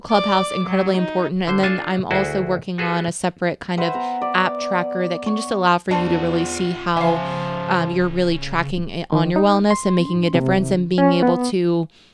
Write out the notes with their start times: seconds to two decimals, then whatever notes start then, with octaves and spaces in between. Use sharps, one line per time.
0.11 D5 D6
0.65 F#3
0.97 D#4
1.47 D3 C5
1.63 D4 F4 A4 G#5 A5
2.11 D2 E4 F#4 G#4 C5 A5
2.78 F#4 G#4 A4 B4
3.78 B4 C5 E5 F#5
3.94 B3 A#5
4.22 D5
5.26 C#5
5.91 E2 D4 F4 A4 C5 F#5
6.97 C#3 F3 E5 F5 G#5
9.12 D#3
9.36 D#4
9.71 C6
10.35 C3
10.98 C#4
11.23 B3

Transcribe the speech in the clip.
clubhouse incredibly important. And then i'm also working on a separate kind of app tracker that can just allow for you to really see how um, you're really tracking it on your wellness and making a difference and being able to